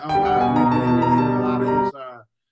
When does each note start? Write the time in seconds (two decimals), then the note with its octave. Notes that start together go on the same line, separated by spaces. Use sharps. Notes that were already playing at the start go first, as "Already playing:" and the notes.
0.09 G5
0.15 G3
0.25 F#5
0.35 B2
0.41 G#5
0.56 B2 A#5
0.72 A5
0.76 B2
0.87 A5
0.97 B2 A#5
1.18 G3 A5
1.39 B2
1.60 G3
1.68 A#5